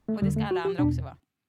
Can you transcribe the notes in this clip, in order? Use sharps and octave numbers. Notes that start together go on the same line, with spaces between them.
A3
E2 D3 G3
A3
F#4
G4
E2 B2 D4